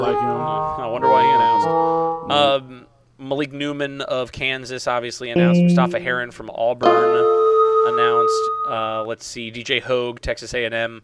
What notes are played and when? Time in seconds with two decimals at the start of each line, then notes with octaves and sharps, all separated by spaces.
0.06 G#4
0.30 D#3
1.01 A#4
1.63 E3
5.36 F3
6.83 F4 A4 D#5 D#6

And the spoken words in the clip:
like him. I wonder why I he like announced. Um, Malik Newman of Kansas obviously announced. Mustapha Heron from Auburn announced. Uh, let's see, DJ Hogg, Texas A&M.